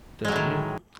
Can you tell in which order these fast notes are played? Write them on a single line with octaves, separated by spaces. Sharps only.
G#3 F#3 A2 D#3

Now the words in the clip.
对啊，因为